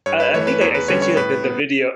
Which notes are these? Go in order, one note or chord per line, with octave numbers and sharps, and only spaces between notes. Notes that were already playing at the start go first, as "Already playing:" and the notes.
G2 C#5
B4
E3 A3 C#5
B4
E2 C#5
B4
D3 G3 C#4 C#5
C#5
A2 B4
B3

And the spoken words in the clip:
I, I think I, I sent you like the, the video,